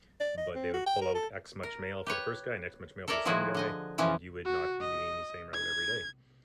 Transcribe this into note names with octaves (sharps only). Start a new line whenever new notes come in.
D5
D#5
C4
F#4
G5
A#4
A4
A#4
G4 B4 C#5
A4 A#4 C#5 D5 E5
D#3 F3 G#3 E4 F#4 G#4
D3 D#5 G#5
B2 E3 F3 C#4
F#4
D#5
G#6